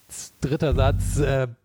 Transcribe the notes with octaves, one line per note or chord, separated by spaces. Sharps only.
G1 E2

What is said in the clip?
dritter Satz, äh,